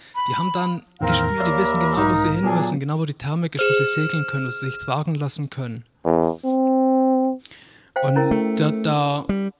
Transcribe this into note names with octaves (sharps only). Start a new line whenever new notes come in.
B5
E2 A2 D#3 C4 A#4 F5
D#2 C#5 D5 E5 F5 B5 D6
B1 G#2 D#4 F5
A#2 F#3 B3 D4 G#4 A4
G#4 C5 F6 E7
E2
C4
C5 F5 G5
C#4 E4 A#4
A3
G3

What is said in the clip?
Die haben dann Gespür, die wissen genau, wo sie hin müssen, genau wo die Thermik ist, wo sie segeln können, wo sie sich tragen lassen können. Und der, der